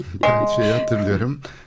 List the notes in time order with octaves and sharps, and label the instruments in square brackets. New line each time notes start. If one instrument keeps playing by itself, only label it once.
[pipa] G#3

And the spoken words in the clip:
ben şeyi hatırlıyorum